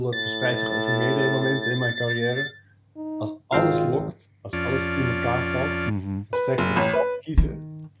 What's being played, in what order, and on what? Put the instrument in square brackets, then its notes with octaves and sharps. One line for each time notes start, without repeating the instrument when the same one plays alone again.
[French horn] A2 [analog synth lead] A6
[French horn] D#4
[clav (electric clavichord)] G#1 C4 F5 [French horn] F4
[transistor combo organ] F2 C#4 F4 D5 A5
[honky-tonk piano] B4
F#1
A1
B4
[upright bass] D#3